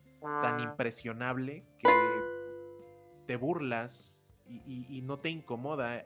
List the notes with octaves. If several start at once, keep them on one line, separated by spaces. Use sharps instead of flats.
D3
F4 B4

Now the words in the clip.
tan impresionable que te burlas y, no te incomoda.